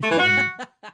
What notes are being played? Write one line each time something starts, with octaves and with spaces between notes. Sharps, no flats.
A3
E3
F#4